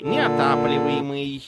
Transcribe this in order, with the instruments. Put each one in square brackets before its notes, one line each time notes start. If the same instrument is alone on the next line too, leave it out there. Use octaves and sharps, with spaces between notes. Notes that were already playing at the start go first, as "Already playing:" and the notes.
[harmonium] A#2 D3 A4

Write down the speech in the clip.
неотапливаемый,